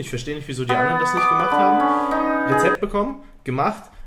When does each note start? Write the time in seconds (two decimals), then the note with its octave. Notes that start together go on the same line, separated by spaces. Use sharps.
0.69 B3
1.17 D6
1.39 B4
1.51 D3
1.80 C#4
2.11 D#4
2.52 G#4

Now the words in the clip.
Ich verstehe nicht, wieso die anderen das nicht gemacht haben. Rezept bekommen, gemacht,